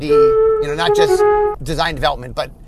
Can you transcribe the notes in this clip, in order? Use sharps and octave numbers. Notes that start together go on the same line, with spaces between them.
A4
G#4
G#4
F#4
G#4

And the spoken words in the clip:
D, you know, not just design development, but